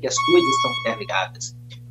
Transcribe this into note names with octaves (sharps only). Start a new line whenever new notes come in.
C#6